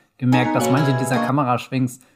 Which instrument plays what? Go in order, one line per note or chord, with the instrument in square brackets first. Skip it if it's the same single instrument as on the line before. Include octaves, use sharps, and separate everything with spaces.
[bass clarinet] D#4 [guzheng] G#4 A4 C#5 [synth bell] G#5
[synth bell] B3 [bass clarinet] D#4
[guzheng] B2 C4 C#4 [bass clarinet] A#3 [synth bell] F#4 C#5
[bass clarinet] C3 [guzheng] E4 G#4 [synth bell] E6 F6
[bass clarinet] A#3 [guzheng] C4 D4 G#4 [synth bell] D#5 C#6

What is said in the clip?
gemerkt, dass manche dieser Kameraschwenks